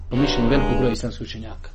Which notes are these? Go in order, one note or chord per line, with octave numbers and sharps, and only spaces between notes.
G2 C3 D#3 F#4 C#5
G#3 G#4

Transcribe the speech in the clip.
Po mišljenju velikog broja islamskih učenjaka.